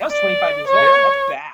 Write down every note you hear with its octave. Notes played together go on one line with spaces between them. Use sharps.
D5
C#5